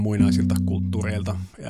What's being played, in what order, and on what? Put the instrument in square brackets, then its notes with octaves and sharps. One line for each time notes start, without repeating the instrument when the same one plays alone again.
[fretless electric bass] F#2 F#3 B3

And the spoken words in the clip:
muinaisilta kulttuureilta,